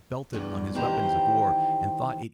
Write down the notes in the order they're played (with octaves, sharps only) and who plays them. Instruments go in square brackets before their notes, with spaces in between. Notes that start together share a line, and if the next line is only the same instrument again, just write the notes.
[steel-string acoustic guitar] E2 G2
D#3 E3 G4 C5 G5 A#5